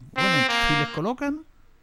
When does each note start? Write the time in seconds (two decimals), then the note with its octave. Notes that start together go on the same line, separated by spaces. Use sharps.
0.18 C4
0.49 A#3